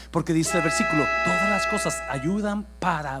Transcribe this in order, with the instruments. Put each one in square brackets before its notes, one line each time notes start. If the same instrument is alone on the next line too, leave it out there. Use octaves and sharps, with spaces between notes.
[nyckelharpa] E5 G#5